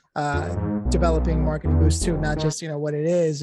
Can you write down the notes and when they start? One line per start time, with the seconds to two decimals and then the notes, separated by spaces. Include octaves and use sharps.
0.34 F2
0.56 G#2
0.85 B1
1.65 E2
2.01 F1
2.36 D#3